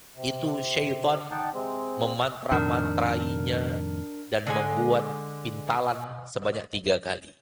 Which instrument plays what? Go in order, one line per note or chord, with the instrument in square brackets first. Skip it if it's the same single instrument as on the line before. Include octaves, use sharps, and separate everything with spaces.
[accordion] C3
D#4 F#5 G5 A5
C3 G#3 C4
[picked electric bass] F2 A2 D#3 [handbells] D4 A#4
[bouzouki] D3 G#3 G#5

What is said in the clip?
itu syaitan memantra-mantrainya dan membuat pintalan sebanyak tiga kali.